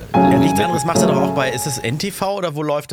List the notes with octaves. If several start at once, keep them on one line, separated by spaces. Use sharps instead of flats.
C#3 F#3 A3 C#4 G#5
C#3 F#3 A3 C#4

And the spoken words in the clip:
Äh, Ja, nichts anderes macht er doch auch bei, ist es NTV oder wo läuft